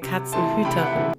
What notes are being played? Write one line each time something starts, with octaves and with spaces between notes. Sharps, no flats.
C3
E3 A3 C4 E4 A5 C6
C3 G5 B5
F#5
E5
E3 A3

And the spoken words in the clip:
Katzenhüterin